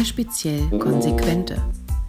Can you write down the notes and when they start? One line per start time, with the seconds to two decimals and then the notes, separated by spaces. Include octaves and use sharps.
0.72 G#2
0.79 A2
0.85 B2
0.92 A#2